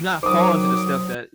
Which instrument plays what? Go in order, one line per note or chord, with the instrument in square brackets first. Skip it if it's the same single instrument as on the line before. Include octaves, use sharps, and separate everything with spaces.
[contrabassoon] D#3 [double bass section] F#3 [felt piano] C5 D#6 [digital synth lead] D6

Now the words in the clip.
not fall into the stuff that